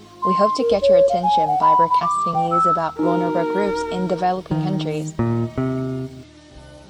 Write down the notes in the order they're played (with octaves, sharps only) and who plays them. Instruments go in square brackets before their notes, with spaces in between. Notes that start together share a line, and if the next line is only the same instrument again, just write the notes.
[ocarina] C6
A#4
C#5
F5
G#5
F#5
B5
B5
D6
G5
E6
[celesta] D#4 F#4 [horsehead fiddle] A#4
[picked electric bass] D#3
A#2
C3